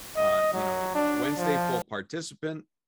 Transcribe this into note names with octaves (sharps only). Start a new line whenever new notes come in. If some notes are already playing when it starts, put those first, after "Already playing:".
D#5
F#3
D4
F3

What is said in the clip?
uh, you know, Wednesday full participant.